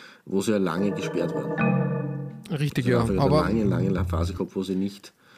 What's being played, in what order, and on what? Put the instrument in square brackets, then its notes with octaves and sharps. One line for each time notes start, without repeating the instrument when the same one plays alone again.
[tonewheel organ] D#3 E3 D4
[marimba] G#4
C#3 F#3 A3
[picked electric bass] D1
D2
B2
E3
F2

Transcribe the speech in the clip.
wo sie ja lange gesperrt waren. Richtig, also ja. Aber eine lange, lange Phase gehabt, wo sie nicht